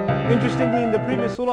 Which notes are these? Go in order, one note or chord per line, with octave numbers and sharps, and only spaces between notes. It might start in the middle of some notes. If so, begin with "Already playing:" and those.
Already playing: F3 G3 D#5
C#2
C3
E3
C2 E5
C2 F5
E5
B2
G3
D5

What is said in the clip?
Interestingly, in the previous surah,